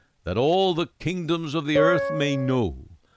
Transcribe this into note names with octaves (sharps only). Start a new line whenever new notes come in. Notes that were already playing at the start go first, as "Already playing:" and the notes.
C#5